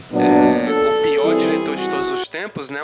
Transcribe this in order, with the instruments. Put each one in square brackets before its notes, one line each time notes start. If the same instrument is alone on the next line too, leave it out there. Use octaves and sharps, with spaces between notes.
[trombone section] A#2 F#3 B3 D4
[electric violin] A4
[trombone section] E3 G3 C4 E4 [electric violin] G#4
[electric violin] F#4